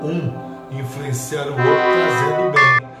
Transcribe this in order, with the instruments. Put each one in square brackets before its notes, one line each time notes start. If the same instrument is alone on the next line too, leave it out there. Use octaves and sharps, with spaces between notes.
[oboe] C4 [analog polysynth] F#4 D#5 B5
[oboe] C#6 [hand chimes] D6 A6 C7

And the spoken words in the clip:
um influenciar o outro trazendo bem.